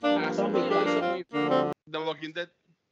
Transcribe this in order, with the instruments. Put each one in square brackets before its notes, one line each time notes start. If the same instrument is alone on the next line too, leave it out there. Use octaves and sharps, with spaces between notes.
[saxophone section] G2 F3 A#3 D4
A#3
A#3
G3 C4
D4 G4
A#3 D4
C4 F4
D2 D3 F3 A#3 D4
G3 C4